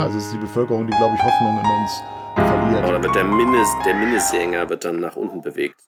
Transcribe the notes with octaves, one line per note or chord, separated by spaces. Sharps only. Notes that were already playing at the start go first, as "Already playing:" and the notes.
Already playing: G#2 G#3
G#5
G5
G#5
A#5
C2 C3 F3 G#3
C#6
C6
C6
A#5
G#5
G5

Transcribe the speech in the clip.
Also es ist die Bevölkerung, die, glaube ich, Hoffnung in uns verliert. Genau, da wird der, Minnes, der Minnesänger wird dann nach unten bewegt.